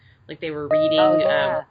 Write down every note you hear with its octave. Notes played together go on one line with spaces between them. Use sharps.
D#5
D#5
C#5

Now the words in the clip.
like they were reading oh, yeah.